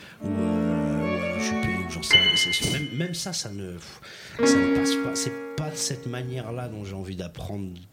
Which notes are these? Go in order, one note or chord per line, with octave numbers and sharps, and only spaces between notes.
A3 A#3 D4
C#5 D5
A3 F#4
C7 F#7
A#3 C#4